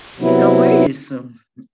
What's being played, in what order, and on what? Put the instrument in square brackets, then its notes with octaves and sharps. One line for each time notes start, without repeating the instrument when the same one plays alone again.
[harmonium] C3 F#3 B3 E4